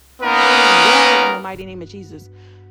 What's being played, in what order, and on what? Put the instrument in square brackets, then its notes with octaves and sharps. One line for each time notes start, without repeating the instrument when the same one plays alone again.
[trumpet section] A#3 B3 C#4 D#4 A#4 B4